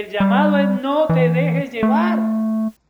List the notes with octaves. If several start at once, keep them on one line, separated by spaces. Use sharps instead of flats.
G3
E3
A3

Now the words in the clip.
el llamado es no te dejes llevar,